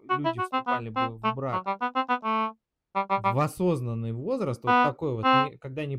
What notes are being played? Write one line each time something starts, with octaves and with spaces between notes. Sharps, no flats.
F#4
E4
F#4
C4
B3
C4
A3
F#3
G3
B3
C4
B3
A3
G3
G3
G3
B3
C4